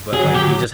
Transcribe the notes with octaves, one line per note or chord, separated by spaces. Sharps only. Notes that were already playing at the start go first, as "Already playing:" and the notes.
F#3 G#4
G4